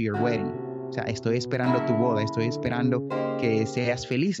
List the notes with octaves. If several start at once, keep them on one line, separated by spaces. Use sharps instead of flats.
A2 D3 F3 A#3 C#4 F#4
C3
B2
A2 C#3 F#3 A#3 C#4 E4
D3
C#3
C#3 A#3 D#4 G4 C5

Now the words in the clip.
your wedding. O sea, estoy esperando tu boda, estoy esperando que seas feliz